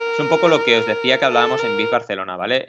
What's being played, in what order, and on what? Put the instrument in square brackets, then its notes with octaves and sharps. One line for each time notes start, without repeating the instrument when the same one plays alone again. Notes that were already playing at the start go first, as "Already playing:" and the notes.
Already playing: [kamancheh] A#4
A4
A#4